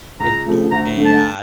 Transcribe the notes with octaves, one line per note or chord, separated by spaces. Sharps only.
C#2 A#5
C#3 F3 A3
D2 A#5
D3 A3 D4
A5